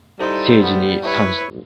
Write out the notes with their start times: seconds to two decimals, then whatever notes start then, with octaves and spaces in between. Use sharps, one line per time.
0.20 G3 D#4 E4 A4 C5 A5 C6
0.62 B3
1.03 E4 B4 C#5 E5 C#6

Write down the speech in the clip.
政治に参